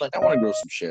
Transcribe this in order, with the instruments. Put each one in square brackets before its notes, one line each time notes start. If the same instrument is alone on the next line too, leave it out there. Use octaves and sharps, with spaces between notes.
[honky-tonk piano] D#5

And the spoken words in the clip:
Like, I want to grow some shit.